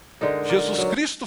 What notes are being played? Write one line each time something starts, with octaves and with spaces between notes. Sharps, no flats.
D3 G#3 D#4 A#4 D5
A#4 D5
F#3